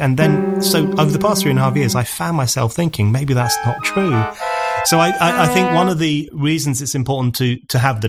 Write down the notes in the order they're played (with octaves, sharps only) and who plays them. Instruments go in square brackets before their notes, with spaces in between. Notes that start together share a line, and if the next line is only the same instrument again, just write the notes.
[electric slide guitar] F#3 G3
[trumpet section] A4 G5 G#5
G#3 D#4 D#6
G#3 A3 A4 F#5 D6
B4 C5 E5 F5 A5
G5
B3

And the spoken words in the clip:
And then, so over the past three and a half years, I found myself thinking maybe that's not true. So I, I, I think one of the reasons it's important to, to have the